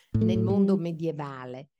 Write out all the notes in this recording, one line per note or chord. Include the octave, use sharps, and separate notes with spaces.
A2
A3
A2
G3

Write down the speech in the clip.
Nel mondo medievale.